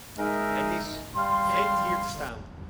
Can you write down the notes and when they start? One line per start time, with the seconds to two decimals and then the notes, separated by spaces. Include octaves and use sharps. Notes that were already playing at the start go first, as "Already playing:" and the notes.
0.19 G#3 D#4 A#4 D#5 E5
1.16 G3 F5 C6